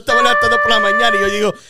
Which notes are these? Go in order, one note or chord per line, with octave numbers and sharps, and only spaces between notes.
D5
C#5
D5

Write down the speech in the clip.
estamos levantando por la mañana y yo digo,